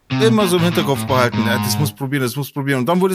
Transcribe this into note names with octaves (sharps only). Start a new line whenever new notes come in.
C3
B2
A#2
A2
A2
G#2
A2
G#2
A2
G#2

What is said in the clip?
immer so im Hinterkopf behalten, ja, das muss probieren, das muss probieren und dann wurde